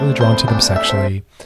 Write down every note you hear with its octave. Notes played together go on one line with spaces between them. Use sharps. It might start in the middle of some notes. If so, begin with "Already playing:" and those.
Already playing: A3 C4 D4
B3 C5
A3 D4
E5
C4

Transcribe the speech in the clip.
really drawn to them sexually,